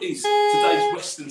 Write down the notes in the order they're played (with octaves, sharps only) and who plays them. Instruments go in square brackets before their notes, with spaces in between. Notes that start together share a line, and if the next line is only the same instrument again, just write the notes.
[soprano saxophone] G#4